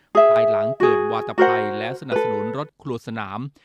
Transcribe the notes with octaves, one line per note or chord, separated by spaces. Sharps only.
G#4 E5
F#4 G#4
F#4 A#4 C5 F#5
A4 B4